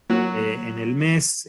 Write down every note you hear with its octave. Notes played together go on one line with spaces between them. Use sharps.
F#3 A#3 F#4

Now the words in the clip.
eh, en el mes.